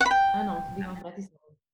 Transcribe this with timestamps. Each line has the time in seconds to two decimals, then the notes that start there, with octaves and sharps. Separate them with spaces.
0.01 F#5
0.06 B5
0.11 G5